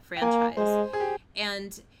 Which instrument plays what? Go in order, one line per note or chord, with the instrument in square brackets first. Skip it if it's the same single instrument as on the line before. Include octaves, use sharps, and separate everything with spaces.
[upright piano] G5
[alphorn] A#3 [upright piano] G#5
[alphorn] G#3 [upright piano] C5
[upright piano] G#4
G4